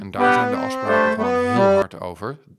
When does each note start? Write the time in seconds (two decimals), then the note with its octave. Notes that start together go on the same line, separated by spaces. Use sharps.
0.18 G3 B3 D4 G4 B4 F#5
0.52 C4
0.87 G3 A3 D4 A4 C5
1.17 A3
1.21 B3
1.56 G3